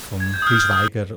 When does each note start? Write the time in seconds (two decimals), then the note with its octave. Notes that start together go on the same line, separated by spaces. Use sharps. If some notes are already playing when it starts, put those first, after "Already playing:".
0.20 G#6
0.34 G6
0.42 D#6
0.47 F6
0.73 D#6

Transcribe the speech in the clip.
von Til Schweiger